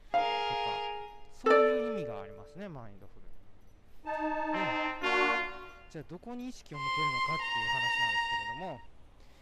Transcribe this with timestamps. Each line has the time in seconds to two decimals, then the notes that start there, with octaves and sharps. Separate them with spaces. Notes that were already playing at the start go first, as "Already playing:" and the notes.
0.14 G#4 A#4 F5
1.46 A4 D5
4.05 D#4 A5
4.54 C4
5.03 A#3 D4 F4 F#4
6.77 C6
7.42 A#5